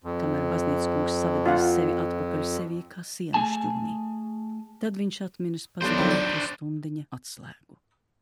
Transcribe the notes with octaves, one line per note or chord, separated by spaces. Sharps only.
F2
F4 F5 F#5
A3 G#4 G#5 A5
B1 D4 C5
B1 F2 D#3
D5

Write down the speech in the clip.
kamēr baznīcas kungs savedīs sevi atpakaļ sevī kā sienu šķūnī. Tad viņš atminas pazaudēto stundiņa atslēgu.